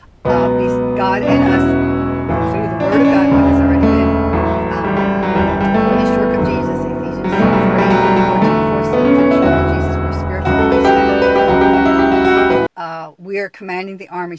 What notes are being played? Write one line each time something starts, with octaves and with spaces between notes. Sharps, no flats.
C#2 B2 F#3 B3
D4
E1 E2 B2 F#3 C#4
F#4
E4
A1 A2 E3
D4
C#4
D4
E1 D2 C#3
A3
A1 A2 F#3
G3
G3
F#3
G1 F#2 E3 G3
G3
G3
A3
B3
F#1 F#2 D3 F#3
F#3
G3
B1 B2 F#3 A3
G3
F#3
G3
F#3
G3
F#3
F#3
E2 D3 F#3 A3
B3
C#4
C#4
E4
E1 D2 D3 F#4
E4
C#2 C#3 F#3 F#4
A4
B4
G4
F#4
D5
B4
G4
C#2 C#3 F#3 F#4
G4
F#4
E4
G4
F#4
F#4
G4
A2 E3 B4